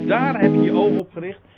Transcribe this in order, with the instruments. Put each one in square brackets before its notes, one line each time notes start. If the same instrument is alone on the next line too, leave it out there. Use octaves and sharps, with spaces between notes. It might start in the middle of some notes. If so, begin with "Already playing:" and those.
Already playing: [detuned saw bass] E3 [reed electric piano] G#3 B3 D#4 G#4
[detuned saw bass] D#3 [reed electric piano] G#3 B3 D#4 G#4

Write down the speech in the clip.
Daar heb je je oog op gericht.